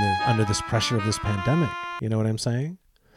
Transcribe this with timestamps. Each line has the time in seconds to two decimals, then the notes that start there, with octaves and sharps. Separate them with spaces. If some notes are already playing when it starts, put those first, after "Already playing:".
Already playing: G#5
0.19 D#4
0.46 E4
0.72 D4
0.98 D#4
1.11 E4
1.25 F4
1.37 F4